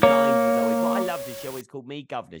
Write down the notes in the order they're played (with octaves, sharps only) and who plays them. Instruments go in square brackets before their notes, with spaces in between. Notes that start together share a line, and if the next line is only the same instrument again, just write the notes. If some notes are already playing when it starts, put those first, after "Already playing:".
[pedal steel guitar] A#3 [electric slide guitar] C#5